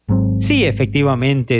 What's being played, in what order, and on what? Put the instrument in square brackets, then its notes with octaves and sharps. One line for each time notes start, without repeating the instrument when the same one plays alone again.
[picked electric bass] G#1 G#2 F#3 C4